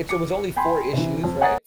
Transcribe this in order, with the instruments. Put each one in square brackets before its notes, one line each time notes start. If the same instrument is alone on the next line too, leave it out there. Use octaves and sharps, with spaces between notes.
[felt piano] D6 C#7
G5 G#5 B5 C6
C3 E3
F2
C#5 F#5 G#5 A#5 D#6 A6